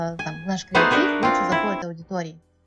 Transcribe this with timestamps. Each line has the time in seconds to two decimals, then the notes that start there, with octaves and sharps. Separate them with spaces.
0.19 G#5
0.75 A3 B3 D#4 F#4 G#4 C5
0.91 D4 F#4 A#4 B4
1.23 C4 F4
1.52 E4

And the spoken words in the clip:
там, наш креатив лучше заходит аудитории.